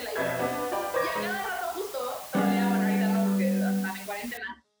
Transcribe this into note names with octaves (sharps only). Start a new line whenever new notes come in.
F2 B2 B4 E5 G6 G#6
B3 C4 D4
F4 D5 G5 B5
B4 C5 C#6 D6 G#6 A#6
G#3
G3 B3 C#4 D#4 F4 G#4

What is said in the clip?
en la Ibero. Y a cada rato justo trolean, bueno, ahorita no, porque están en cuarentena.